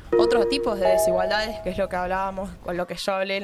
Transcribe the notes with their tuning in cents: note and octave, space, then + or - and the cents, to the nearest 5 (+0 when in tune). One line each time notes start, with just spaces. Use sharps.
F4 +0 A#4 +0
G4 +0 E5 -40 G#5 +0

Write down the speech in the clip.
otros tipos de desigualdades, que es lo que hablábamos, con lo que yo hablé en